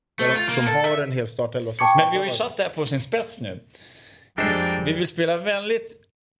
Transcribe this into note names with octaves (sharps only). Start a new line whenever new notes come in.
A3
F4
A#3
A4
E5
G5 A5 C#6 D6 G#6 C#7
F2 G3 G#3 A#3 D4 A4 C5 G5